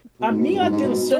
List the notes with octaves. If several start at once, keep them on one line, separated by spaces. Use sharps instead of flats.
B2
G#2
B2
G2
G#2
G#2
B2